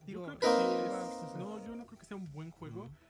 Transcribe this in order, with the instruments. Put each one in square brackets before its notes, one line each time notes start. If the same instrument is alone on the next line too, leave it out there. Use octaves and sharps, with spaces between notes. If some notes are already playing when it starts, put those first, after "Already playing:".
[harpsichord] A#3 C4 D#4 A#4 B4